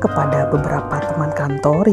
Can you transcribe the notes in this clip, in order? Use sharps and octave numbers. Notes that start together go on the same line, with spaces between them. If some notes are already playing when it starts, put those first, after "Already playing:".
C5 D#5 F5 F#5
G#2 C3 G#3 A#3
F#3
F3 G4 A#4 F#5
C#4 D4 G4 C5
G2 D4 A#4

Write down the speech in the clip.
kepada beberapa teman kantor